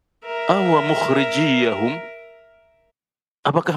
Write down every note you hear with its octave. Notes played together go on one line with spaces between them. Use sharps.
A#4 E5